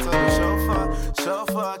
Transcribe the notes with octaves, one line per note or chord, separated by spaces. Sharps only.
D#3 C4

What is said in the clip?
To the chauffeur, chauffeur.